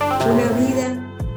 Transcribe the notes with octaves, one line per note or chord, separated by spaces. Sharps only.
D4
C4
C3
A2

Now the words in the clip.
una vida